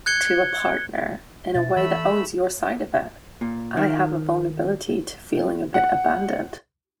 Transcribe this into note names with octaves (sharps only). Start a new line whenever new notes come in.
F#6 G#6 C#7 G7
B2 D4 E5 A6
E3 A3 B5 E6
A#2
D#3
F#5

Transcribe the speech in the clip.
to a partner in a way that owns your side of it, I have a vulnerability to feeling a bit abandoned.